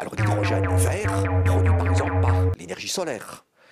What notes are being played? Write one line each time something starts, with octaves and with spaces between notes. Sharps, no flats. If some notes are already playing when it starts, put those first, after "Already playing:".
A2
G#2
G2
F#2
G2
F#2
F#2
F2
F#2
G2
F#2
F#2